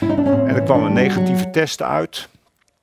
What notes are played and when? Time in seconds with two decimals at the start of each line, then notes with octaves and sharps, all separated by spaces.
0.02 E4
0.09 D#4
0.18 D4
0.26 C#4
0.32 A2 C4
0.54 C#4
0.61 E3
0.75 D4
0.89 G3
0.95 F#4
1.16 F#3 F#4